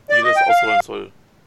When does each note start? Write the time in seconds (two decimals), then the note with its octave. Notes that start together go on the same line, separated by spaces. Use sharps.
0.10 D5
0.23 D#5
0.36 G5
0.49 F5